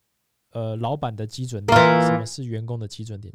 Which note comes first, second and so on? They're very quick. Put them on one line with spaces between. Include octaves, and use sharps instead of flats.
A#3 F4 E3